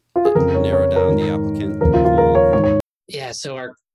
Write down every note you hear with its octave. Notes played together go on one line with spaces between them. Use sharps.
F4
G#4
F2 C#3 F3 A#4
C#5
C#5
A#4
G#2 D#3
D#2 C#3 F3 A#4
F4
F4
A#4
C#5
G#2 D#3 C#5
C#5